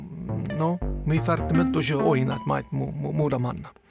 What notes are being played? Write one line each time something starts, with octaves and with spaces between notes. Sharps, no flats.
A2
D5
G1
A#2
D#2
C4
A3
B5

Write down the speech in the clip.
no, mi färtimme tosi oina, että mait mu, mu, muuda manna,